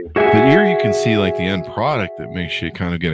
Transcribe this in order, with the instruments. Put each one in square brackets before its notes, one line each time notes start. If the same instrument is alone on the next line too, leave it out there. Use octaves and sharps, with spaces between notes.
[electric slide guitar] F#4 G#4 E5 F#5 G#5